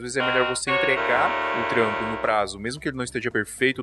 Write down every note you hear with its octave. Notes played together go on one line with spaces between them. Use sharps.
C4 F#4 A#4 D#5
C3 F#4 C#5
D#2 A#2 A3 A#4 C#5